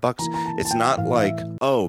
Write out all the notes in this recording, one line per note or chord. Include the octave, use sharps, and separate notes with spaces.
E3 A#3 E4 A#5
A#5
A5
A5
G5
A2 E3 A3 E4 F5
F5
E5